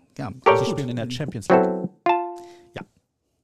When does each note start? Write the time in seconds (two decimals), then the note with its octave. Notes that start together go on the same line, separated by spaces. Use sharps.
0.46 G4 A4 A#4 C#5 D5 G5
1.50 F#3 B3 C4 E4 F#4 A4
2.06 F4 A5